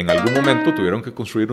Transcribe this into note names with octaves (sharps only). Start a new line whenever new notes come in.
D#5
A#3
B4
C#4
D#4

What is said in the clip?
en algún momento tuvieron que construir